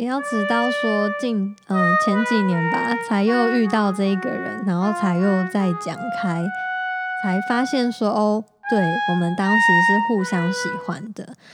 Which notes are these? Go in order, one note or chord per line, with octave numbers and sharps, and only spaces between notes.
D5
D#5
B4
A#4
F#4
G#4
F#4
F4
F#4
G#4
F5
F#5
G#5
A#5
B4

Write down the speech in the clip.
要直到说近嗯前几年吧，才又遇到这一个人，然后才又再讲开，才发现说哦。对我们当时是互相喜欢的，